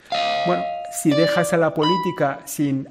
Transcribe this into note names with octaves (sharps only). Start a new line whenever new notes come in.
D#5 F5
D5
B5